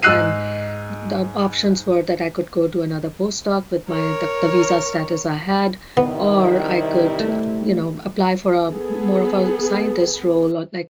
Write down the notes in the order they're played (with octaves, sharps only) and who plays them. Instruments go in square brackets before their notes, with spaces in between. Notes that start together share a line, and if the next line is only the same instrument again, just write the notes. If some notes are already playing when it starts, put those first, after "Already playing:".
[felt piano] G#2 D#4 E6 F#6 C7 D#7
[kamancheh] A#4 C#5
[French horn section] C3 G3 E4 [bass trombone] D#3 [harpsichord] B3
[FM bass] A3
[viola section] B3 G#4 A4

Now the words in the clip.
And the options were that I could go to another postdoc with my the, the visa status I had, or I could you know apply for a more of a scientist role or like